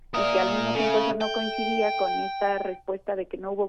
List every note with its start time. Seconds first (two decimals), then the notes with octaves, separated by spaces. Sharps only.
0.14 A#2 A#4 D5 E5 D#6
0.75 C#3 A4 E5
1.21 G5